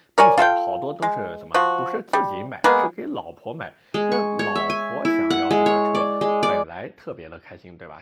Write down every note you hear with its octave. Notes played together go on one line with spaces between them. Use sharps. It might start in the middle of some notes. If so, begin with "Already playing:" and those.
A#4 C#5 D5 G#5
F4 A4 F5 G5
G#3
F3 F#4
G3
G#3 A#3 B3 G#4
G#3
C#6
C#5
E5
G#5
E4
F#5
G#3
C#5
D5
G#3
D5